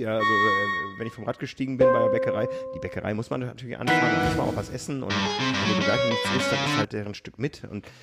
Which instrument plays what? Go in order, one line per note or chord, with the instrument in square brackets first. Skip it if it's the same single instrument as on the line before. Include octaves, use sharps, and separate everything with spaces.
[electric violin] C#6 A#6
[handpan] C5
[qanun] D#3 A#4 [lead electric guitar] E3 [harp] B3 B6 [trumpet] F#5
[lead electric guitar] G2
G#4
C3
G2
F#3
C#4
C#5
B4
G2
C#4
C#3
D3